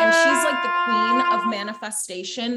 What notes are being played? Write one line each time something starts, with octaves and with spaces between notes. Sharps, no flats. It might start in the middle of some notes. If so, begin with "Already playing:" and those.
Already playing: E4
F4